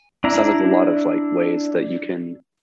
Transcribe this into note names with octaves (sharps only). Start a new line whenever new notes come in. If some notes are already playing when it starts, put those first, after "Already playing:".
D4 E4 A#5